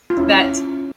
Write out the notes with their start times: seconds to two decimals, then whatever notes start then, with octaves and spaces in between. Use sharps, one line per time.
0.10 F4
0.17 C#4 E4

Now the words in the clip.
that